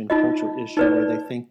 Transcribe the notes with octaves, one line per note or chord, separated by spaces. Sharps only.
D#4 F4 D#5
D#4 B4 D5